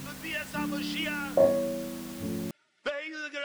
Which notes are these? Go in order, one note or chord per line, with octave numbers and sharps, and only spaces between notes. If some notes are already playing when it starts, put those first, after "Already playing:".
Already playing: D3 G3 C4
D#3 F#3 A3 D4
E3 G3 B3 E4 C#5
G#2 F3 A3 C#4 F4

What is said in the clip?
for Bias HaMashiach. Be'iliger